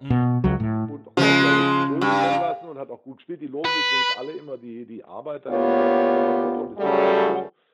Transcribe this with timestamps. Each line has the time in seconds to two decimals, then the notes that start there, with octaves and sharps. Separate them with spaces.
0.10 B2
0.44 C#2 F#3
0.60 A2
1.17 C#3 F3 G#3
2.01 G2
3.65 B4
5.49 D2 A#3 B3 F4 G4 C#5
6.78 F#2 C#3 G3 A3 F#4 A4